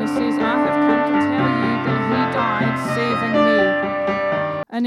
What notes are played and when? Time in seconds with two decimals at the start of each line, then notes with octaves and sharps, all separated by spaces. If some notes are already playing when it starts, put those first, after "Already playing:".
Already playing: G2 D3 C4
0.16 C4
0.40 A3 D4
0.65 D3
0.89 A3
1.14 G2
1.38 C3 F4
1.62 G3
1.87 C3 A4
2.11 F2
2.35 F2 C5
2.60 C3
2.85 C3 D#5
3.10 F2
3.34 D4 D5
3.58 G4
3.83 G3 D5
4.07 G3
4.32 D#3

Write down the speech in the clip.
he says, I have come to tell you that he died saving me. And